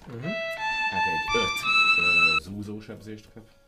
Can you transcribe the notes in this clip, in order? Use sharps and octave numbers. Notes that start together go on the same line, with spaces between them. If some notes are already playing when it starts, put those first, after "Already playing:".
E5
A5
A5
D6
E6
E6